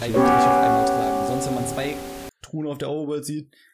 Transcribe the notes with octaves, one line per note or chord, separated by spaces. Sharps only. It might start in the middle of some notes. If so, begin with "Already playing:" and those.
B3 C#4 G4 B4 C#5